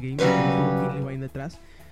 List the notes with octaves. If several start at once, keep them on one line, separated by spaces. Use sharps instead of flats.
C#3 F#3 G3 B4 C#5